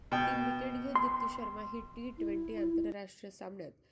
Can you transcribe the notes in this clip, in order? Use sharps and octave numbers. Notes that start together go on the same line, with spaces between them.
B2 G5
C6
E4